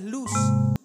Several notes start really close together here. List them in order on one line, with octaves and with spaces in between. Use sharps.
G#2 A#3 G#3 C3